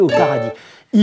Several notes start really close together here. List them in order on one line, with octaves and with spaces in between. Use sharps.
C#5 D5 A5 A4 G5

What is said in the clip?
au paradis. Il